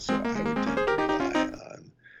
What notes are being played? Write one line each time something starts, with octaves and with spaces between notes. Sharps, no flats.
G#3 C4
A#3
G#3
A#3
G#3 C4
A#3 C#4
G#4 C5
G4 A#4
D#4 G4
D#4 G4
C#4 F4
C4 D#4